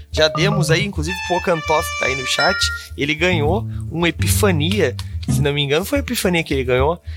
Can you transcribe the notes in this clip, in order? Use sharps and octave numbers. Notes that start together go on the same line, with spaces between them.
D#5
D#3
D3
C#3
G#5 A5
D5
F6 A#6
A2
G2
D2 C3 G#3 B3